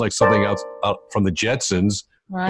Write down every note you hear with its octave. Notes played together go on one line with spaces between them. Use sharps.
A#4 C5 D5 A5 A#5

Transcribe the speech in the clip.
like something else out from the Jetsons, Right.